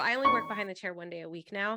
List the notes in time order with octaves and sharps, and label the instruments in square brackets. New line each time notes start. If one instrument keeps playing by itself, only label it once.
[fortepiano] C#6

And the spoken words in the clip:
I only work behind the chair one day a week now.